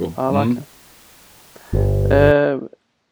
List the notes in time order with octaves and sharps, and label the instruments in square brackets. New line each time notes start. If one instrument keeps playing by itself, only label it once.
[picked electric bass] G1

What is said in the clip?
lag. Och, ja, mm. Eh,